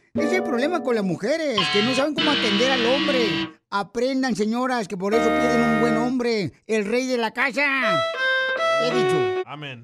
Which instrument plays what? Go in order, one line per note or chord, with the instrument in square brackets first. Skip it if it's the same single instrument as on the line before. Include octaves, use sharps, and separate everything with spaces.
[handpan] A#3 B3 G#4 D5
[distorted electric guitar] F#5 C6
E4 A#4
[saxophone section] D#2 D#3 D#4 F5
[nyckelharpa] E5
C5
E5
F#4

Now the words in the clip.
Es el problema con las mujeres, que no saben cómo atender al hombre. Aprendan, señoras, que por eso pierden un buen hombre, el rey de la casa. He dicho. Amén.